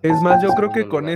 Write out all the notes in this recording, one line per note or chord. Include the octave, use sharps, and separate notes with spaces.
A5
G5
G5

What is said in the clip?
Es este- más, yo creo que con lugar.